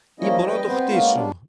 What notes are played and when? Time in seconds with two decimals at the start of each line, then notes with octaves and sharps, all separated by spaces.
0.20 F3 G3 A#3 C#4 E4 D#5
0.47 G3 B4 D#5 G5
0.67 B3 C4 B4 C5
0.89 G#3 A#3 B3 C#4 F4
1.13 G3 D4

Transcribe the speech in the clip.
Ή μπορώ να το χτίσω.